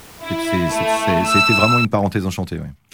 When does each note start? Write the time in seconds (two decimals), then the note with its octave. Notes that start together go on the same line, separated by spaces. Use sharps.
0.21 E4
0.70 A3
1.27 E6